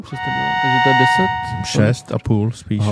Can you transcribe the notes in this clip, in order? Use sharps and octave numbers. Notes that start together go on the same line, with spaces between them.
F#5 A#5